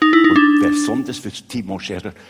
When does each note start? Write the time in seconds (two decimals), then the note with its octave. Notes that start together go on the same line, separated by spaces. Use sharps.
0.02 D#4
0.13 E4
0.24 D#4
0.36 D4